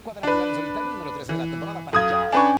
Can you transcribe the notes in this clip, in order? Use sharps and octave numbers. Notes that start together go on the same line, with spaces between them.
D4 B4
E3
F#2 A4 F5 D#6 G#6
C#4 D4 B4 G#5 C#6